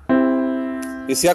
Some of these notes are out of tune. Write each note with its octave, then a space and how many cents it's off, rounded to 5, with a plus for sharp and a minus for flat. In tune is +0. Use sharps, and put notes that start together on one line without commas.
C4 +0 E4 +0 G4 +40